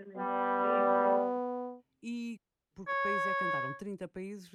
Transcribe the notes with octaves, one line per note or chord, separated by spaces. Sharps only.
G3 B3
C#5